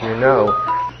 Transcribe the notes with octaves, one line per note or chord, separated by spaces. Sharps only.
G4
D#6
B5